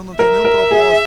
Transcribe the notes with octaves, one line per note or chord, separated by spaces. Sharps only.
A#4 E5
A#4
G#4